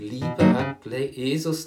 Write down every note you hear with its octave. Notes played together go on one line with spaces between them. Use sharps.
B2
F#3 A#3 D#4
C#3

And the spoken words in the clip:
Liebe hat Jesus